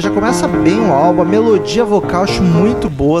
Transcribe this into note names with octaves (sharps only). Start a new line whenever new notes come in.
G#2
F3
G#2
F3
G#2
G#2
G#3
G#3
A#1
A#2
G#3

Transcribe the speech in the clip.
Já começa bem o álbum. A melodia vocal acho muito boa.